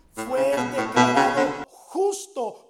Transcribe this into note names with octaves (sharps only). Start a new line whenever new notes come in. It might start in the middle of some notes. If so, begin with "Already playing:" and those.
A2
C#3
C#3
B2
A2
B2
C#3
D3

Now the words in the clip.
fue declarado justo